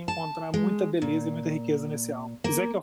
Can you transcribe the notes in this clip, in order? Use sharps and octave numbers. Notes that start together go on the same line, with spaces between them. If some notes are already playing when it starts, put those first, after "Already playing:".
A5
G#3
A#2
A#3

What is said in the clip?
encontrar muita beleza e muita riqueza nesse álbum. Quiser que eu